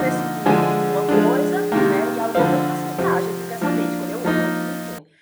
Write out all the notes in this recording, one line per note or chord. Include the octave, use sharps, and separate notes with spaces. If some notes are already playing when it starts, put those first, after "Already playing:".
Already playing: D3 F3 A#3 D#4
D3 F3 G#3 D4 G#5
F3 G#3 D4
C3 D#3 A#3 G5
D3 F3 C4 F5
C3 F3 C4
F3 A#3 D4
F3 A#3 D#4